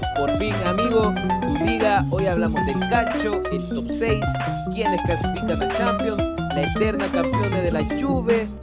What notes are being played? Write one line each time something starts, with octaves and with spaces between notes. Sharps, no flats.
F#5
F5
D4 E5
E5
A2
E5
F#3 D#5
D#5
B3
F5
F#3 F#5
G5
F#3
A5
B3 G#5
G#5
E4
G5
C4 G#5
C#3
E3 G#5
A3
F#3 A5
G#5
F#3
G5
B3 F5
E5
D4
D#5
F#4 E5
D#5
F3
A#3
D4
C3 D#5
F5
C3
F5
D#3
F#3
D4 A5
G#5
A#2
G#5
F#3 F#5
F5
A3
E5
G4 F#5
E5
G3
D#5
C4 E5
E4 E5
E3 F5
F#5
E3
G5
A3 D#5
C#4
C4 D5
C5
A2 B4
A#4
F3 G#4
A3
G#4
D4 G4
F3
G#3